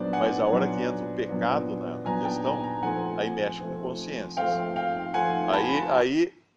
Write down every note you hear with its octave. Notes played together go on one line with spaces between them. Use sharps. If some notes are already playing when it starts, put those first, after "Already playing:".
Already playing: A#2 F#3 B3 D4 C5 D5
F#5 G#5
A#2 F#3 B3 D4
A#2 F#3 B3 D4
A#2 F#3 B3 D4 G#5 A#5
G5 A5
G#5 A#5
G#5 A#5
F3 A3 C4 F#5 G#5
F3 A3 C4
F3 A3 C4 F5 G5
F5 G5
F3 A3 C4 F#5 G#5
A5 B5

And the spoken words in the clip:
Mas a hora que entra o pecado na, na questão, aí mexe com consciências. Aí, aí